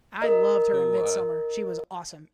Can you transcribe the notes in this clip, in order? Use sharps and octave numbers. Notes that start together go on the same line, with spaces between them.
A#4 D#5